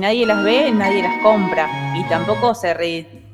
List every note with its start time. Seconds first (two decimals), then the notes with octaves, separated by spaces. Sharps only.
0.23 A#3 B3 D#4 F6
0.53 B4
0.84 F#4 A#5 C#7
1.22 F#4
1.66 C#3 G#5
2.06 A#2 G#3 C#5